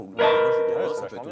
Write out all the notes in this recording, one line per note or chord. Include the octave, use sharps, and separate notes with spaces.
A#4 B4 C#5 D#5 A5